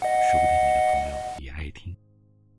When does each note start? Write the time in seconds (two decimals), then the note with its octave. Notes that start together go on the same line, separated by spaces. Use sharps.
0.02 D#5 F#5